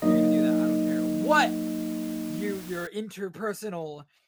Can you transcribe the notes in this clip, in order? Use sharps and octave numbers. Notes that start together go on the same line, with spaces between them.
F#3 A#3 D#4 D#5